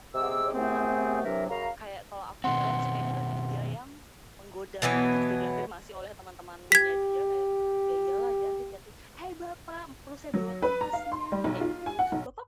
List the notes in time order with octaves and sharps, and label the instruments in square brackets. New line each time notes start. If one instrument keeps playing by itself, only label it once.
[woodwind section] C3 G#3 G#4 D6 E6
D#2 C3 A3 B3 C4 G#4
C3 E3 F#3 D4 A#4 E5
F#2 C#3 F5 A#5
[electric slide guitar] B2 D#3 C4 [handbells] F#5 C6
[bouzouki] B2 E3 F#3 B3
[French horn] G4 [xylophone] G#6 B6
[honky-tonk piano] F#3
B4
A#5
F5
C6
G3
B1
F4
G#5
F#5
B1